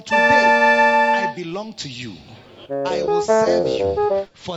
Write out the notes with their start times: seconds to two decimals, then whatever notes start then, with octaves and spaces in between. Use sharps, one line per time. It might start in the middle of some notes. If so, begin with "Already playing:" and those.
0.10 A#3 D5 A5
2.70 C#3
2.89 D2
3.08 G#4
3.28 A3
3.46 F2
3.64 C2
3.79 G2
3.97 G#4
4.10 G3